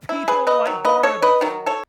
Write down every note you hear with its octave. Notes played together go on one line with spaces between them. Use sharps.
E4
G#4 B4
B4 D#5
D#3 F#3
B4 D#5
A4 C#5
B4 D#5
D#3 F#3
A4 C#5